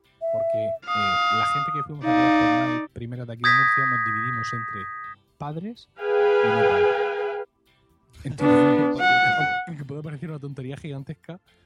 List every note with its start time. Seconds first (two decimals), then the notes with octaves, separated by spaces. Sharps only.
0.22 E5
0.88 F5 D#6
2.05 D#4 D5 F5
3.44 D#6 G6 G#6 A#6 B6
6.00 G#4 B4 F5 G5 G#5
8.41 B3 D4
9.00 F#5